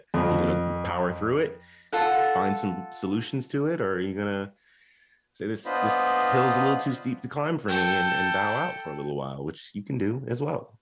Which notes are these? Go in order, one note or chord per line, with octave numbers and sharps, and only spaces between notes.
F2
F4 A4 F#5
B3 D4 F4 C5 D#5 B5
A4 G5